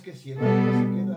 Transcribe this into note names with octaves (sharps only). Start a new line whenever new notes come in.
B2 G3 B3 A4